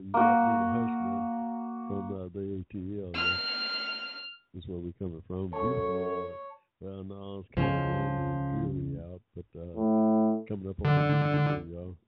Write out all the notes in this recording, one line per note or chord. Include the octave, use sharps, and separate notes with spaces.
A#3 F#4
F6
F#2 A4 C#5 A5 C#6
C#2 C#3 F3 C#4
A2
D3